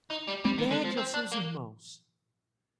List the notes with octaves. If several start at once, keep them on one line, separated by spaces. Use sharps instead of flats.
D#4
G3
G3 G#3 C4
D#3
D3
F3
C4
D4
A#3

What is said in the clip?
pede aos seus irmãos